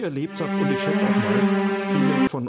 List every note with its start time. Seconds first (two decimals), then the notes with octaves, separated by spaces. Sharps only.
0.24 G3
0.78 G#3
1.33 G3
1.87 C4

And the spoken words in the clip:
erlebt habe und ich schätze auch mal viele von